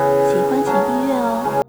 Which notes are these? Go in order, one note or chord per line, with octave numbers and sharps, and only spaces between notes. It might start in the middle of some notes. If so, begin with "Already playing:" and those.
Already playing: C#3 E3 B3
F#3 A3 C#4
C#3 E3 G#3 C#4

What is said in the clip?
喜欢请订阅哦，